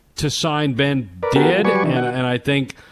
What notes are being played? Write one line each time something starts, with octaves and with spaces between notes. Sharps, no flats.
A#4 B4 D5
B3 F#4 G4 A4 A#4
F3 F#3
F#3 G3 B4 D5 G#5 C#6
D#3 E3 D4
F#4 F#5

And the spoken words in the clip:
to sign Ben did, and and I think